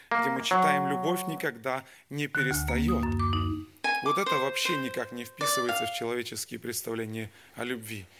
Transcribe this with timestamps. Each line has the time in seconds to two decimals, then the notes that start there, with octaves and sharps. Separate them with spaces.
0.12 A#3
0.51 F#3
2.35 D3
2.51 D2
2.68 A#3
2.88 D#6
3.03 F#2
3.19 D6
3.33 D#4
3.84 G#5
4.06 D6
4.26 C5
4.65 C5
5.41 D5
5.69 F5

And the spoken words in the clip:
где мы читаем «любовь никогда не перестает». Вот это вообще никак не вписывается в человеческие представления о любви.